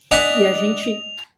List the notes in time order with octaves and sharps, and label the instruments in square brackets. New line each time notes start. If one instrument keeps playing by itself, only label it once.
[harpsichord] D4 F#5 G#5 [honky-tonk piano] D#5 B6 [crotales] F7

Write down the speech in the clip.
E a gente